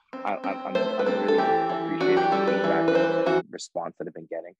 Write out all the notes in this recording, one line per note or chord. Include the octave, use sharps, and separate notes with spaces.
C4
C4
A3 C5
B4
C4 A4
A4
E3 G4
E3
D4 F#4
G4
G3 A4
B4
E3
B4
E3 C5
E3 F#4